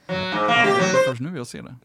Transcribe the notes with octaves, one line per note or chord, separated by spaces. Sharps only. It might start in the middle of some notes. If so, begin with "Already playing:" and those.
F#3
G#2
A#3
G4
F#3
C5